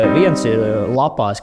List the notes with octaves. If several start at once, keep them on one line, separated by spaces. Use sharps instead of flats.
G3 C4 D#4